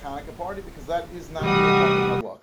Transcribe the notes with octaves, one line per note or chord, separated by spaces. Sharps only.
C3 E3 G3 A3 D#4 F#4 D#6